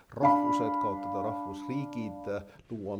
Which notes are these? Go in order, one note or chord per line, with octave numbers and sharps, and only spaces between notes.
D4 F5 B5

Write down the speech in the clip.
rahvused, kaotada rahvusriigid, luua